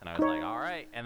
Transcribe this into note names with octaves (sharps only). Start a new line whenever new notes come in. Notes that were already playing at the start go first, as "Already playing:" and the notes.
D#4 C#5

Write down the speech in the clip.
and I was like, "All right." And